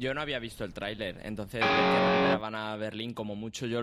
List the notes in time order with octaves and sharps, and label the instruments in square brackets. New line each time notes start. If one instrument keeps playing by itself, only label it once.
[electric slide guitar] F#2 G#4 C#5 G5